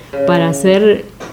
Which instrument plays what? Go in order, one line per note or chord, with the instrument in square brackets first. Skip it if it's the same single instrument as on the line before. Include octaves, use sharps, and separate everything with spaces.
[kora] C#3